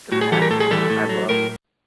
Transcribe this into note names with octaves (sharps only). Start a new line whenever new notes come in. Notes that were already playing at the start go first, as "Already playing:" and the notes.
A2 F#4
G#4
E3 G3 A4
A#4
A2 A4
G#4
E3 G3 A4
A2
F#3
A2 A#4